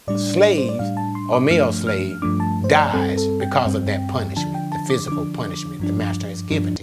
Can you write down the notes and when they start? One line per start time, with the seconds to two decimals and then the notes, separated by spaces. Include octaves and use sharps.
0.08 A2 G3 D4 D5
0.58 C5
0.69 D5
0.79 A2 G3 D4 F5
0.97 A5
1.15 C6
1.33 D6
1.50 G2 F3 A3 D4 F6
1.87 F6
2.22 G2 F3 A3 D4 D6
2.40 A5
2.64 C5
2.76 D5
2.94 G2 G3 C4 A4
3.17 A4
3.41 G5
3.65 G2 G3 C4
4.36 D3 F3 D4 A5
4.54 G5
4.72 A5
4.90 D6
5.08 D3 F3 D4 D6
5.80 G2 F3 D4
6.51 G2 F3 D4